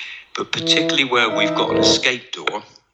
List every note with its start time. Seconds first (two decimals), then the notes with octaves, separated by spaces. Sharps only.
0.54 E3
1.07 B3
1.27 E3 D#4 E5
1.65 D2 A2 C3 E3 G#3 A#4